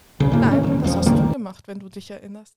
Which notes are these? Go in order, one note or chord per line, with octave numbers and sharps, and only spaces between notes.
B1 C#3
D2 A2 C#3 A#3
G#1 E2 D#3 C#4
D#1 G#1
D#1 F2 F3
C#2 G2 D#3 A#3